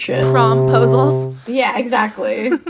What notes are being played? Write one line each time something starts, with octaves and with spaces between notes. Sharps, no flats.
C3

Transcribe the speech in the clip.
shit. promposals? yeah, exactly.